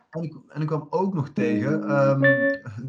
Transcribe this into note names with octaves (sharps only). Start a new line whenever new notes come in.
G#3 D#4
C#4 C#5 A6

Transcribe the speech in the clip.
En, ik, en ik kwam ook nog tegen, ehm,